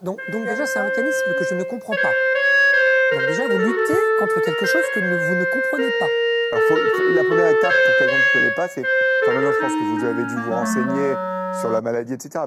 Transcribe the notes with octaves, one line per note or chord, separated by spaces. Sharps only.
C5
C#5
C5
C#5
C5
A#4
C5
A#4
A#4
A4
F#4
A4
A4
A4
A#4
C5
C#5
C5
C5
A#4
A4
A#4
A4
F#4
A4
C#5
C5
C#5
C5
A4
A#4
A4
D#4
C#4
A#3
F#3
A3
F#3